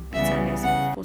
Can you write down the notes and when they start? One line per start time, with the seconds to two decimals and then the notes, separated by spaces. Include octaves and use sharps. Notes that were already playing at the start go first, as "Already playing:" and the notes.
0.13 C#3 E3 G3 B3 E5
0.64 C#3 F#5